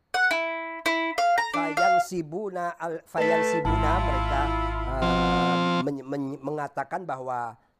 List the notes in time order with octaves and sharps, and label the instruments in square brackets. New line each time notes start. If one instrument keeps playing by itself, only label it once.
[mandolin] F#5
E4
E4
F5
A#5
D4
F5
[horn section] A3 A5 [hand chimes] B4 B6
[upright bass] G#1 [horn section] E4 F4 [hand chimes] A5
[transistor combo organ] F3 C4